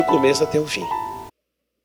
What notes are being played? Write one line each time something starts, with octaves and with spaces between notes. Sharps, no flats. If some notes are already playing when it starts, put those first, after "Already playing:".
Already playing: E5 F#5
A5 B5
A#5
A5 B5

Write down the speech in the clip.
o começo até o fim.